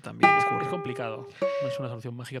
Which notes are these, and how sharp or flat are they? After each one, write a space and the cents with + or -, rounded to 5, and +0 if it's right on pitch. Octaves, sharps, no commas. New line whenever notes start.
G4 +35
C#5 +10